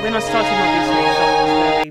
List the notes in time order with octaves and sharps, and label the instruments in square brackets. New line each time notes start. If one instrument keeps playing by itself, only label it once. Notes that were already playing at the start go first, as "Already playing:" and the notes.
Already playing: [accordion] C#3 [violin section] A#3 D#5
[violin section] D#4 G#4 F5 G#5
[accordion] D#3 [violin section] D#4 C#5 G#5
[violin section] D#4 G#4 F5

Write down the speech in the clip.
when I started my business, I was very